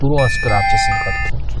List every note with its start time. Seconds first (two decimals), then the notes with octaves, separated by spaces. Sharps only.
0.18 A6 D7 D#7
0.48 G5 C7
0.92 D#6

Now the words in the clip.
Дөрвөн Оскар авч ирсэн тохиолдол.